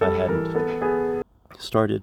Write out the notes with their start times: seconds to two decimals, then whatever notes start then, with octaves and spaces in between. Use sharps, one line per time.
0.01 G3 A4
0.28 E3 A#4
0.55 B3 A4
0.82 B3 G#4